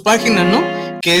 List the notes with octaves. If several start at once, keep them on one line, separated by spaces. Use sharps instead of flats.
E3 G3 B3 C#4 F4 G#4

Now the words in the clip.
páginas, ¿no? Que